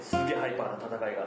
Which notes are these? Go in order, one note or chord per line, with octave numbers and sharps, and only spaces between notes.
F4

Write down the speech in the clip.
すげえハイパーな戦いが。